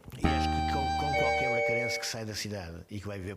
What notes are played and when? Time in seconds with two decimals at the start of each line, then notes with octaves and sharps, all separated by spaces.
0.24 D#2 G5
1.13 A#4 D5 C#7